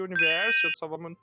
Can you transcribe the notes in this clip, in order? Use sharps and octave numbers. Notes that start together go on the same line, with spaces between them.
G6 A#6 D#7 F7 F#7